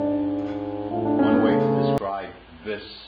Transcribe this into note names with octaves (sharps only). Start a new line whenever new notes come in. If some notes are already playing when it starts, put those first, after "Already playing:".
Already playing: G#2 D4 D5
A2 F4
D4
C#4
B3
C#3 A3